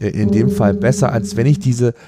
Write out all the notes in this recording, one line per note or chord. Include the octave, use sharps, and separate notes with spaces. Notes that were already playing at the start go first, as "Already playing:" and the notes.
F2 G3 G#3